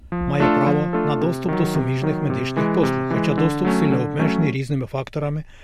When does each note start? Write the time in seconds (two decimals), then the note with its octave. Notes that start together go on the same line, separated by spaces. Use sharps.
0.12 F3
0.40 A3 D4 F4 A4
0.67 F3
0.93 A3 D4 F4 A4
1.21 C3
1.48 D#3 F#3
1.74 C3
2.02 D#3 F#3
2.30 C3
2.56 E3 G#3
2.83 C3
3.11 E3 G#3
3.38 D3
3.65 F#3 A3 C#4
3.92 D3
4.19 F#3 A3 C#4